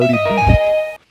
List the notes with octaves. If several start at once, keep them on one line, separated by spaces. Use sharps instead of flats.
E5
D#5
A#4
G#5
D#5